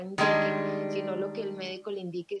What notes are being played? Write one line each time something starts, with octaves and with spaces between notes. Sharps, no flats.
D#3 G3 G#3 D4